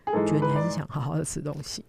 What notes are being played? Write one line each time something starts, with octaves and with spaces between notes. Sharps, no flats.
G#4
G#2 E3 G#3 A4
B4
D5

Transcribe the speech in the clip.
觉得你还是想好好的吃东西。